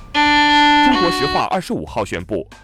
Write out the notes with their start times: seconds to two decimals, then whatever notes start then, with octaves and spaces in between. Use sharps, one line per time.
0.14 D4
0.94 F#4